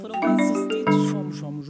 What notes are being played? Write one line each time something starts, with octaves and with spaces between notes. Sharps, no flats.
G5
G3 B3 D4 E4 E5
D4 D5
G4
A4
D3 G3 D4 A4